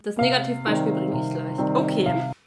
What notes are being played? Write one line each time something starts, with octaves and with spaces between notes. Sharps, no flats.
C3 F5
D#3 G3 C4
C3
D#3 G3 C4
C3 F5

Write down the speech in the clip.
Das Negativbeispiel bringe ich gleich. Okay.